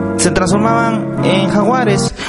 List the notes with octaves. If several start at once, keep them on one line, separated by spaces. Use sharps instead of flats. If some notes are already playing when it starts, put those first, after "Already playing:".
Already playing: G2 F3 A#3 C#4 E4
C#3 F3 G#3 C#4 E4
C#3 F3 G#3 C#4 E4
C#3 G3 A#3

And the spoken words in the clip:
se transformaban en jaguares.